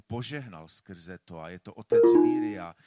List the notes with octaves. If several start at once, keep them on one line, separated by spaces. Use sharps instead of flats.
A#4
F4
D#4